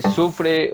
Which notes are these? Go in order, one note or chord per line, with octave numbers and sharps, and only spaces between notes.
G2